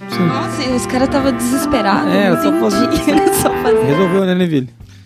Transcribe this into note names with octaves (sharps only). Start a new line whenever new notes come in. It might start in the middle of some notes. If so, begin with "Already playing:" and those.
Already playing: G3
A#2
F4
A#2 E4
C4
G3 F4
A#2
F4
A#2 E4
C4
G3 E4
D4
E4 G4
A#2 D4
C4
G3 E4
G4
A#2 E4
C4
D3 G4
E2
G4
E2
A4
A3
D3 C5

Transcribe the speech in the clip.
Sim. Nossa, os caras estavam desesperados. É, não só entendi. fazer- Era só fazer. Resolveu, né, Neville?